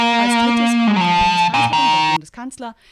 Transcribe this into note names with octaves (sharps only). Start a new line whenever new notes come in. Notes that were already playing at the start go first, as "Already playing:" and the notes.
Already playing: A#3
G#3
F#3
F3
A#2
D#3